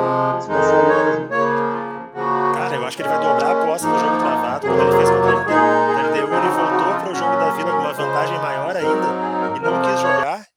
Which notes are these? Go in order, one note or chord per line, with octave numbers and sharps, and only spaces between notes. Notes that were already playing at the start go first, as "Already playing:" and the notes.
Already playing: C3 F3 G#3
F2 D#3 G#3 D#4
C#5
C#3 F3 A#3 C#5
F4
C#3 F3 A#3 F#4
A#2 G#3 C#4
G#2 F3 A#3 D#4
F4
F2 C3 F#3 A#3 G#4
C5
G#4
F4
C#5
A#2 G#3 D#4 G#4
G#4
A#4
G#4
C#3 F3 C4 D#4 G#4
F#4
F#4
F#4
F4
A#2 F#3 C#4 F#4
G#4
A#4
C5
C#3 F3 G#3 C5
G#2 F#3 C4 D#4 A#4
G#4
A#4
F2 C3 F3 A#4
C5
C#5